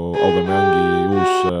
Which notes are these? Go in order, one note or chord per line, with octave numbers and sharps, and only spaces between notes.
G#4
G4
F#4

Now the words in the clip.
Aubameyangi uus